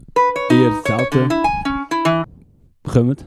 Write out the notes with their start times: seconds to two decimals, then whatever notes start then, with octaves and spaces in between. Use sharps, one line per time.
0.16 B4
0.36 C#5
0.50 D#4
0.85 C#5
0.99 C#5
1.12 D3
1.30 E4
1.44 G#5
1.65 C#4
1.91 E4
2.05 E3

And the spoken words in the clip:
eher selten kommen.